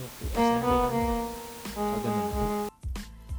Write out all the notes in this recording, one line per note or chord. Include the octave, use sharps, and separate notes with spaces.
A#3
B3
A#3
G#3
G#3
G#3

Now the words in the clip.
waktu SMP kan. Kagak nemu.